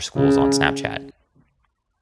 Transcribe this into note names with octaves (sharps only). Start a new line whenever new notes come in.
C#3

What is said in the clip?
schools on Snapchat?